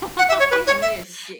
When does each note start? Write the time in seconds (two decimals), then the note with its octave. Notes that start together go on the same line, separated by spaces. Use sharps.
0.18 F#5
0.29 E5
0.40 C#5
0.51 B4
0.67 C#5
0.82 E5